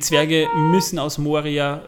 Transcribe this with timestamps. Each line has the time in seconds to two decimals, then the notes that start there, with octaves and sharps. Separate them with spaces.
0.12 B4
0.43 A#4